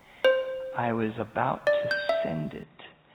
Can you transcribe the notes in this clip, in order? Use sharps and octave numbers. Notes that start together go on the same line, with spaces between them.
C5
D5
G6
E5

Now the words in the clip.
I was about to send it